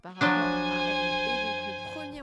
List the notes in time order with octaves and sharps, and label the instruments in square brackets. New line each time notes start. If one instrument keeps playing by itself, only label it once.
[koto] F3 F#3 D4 [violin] C5 G#5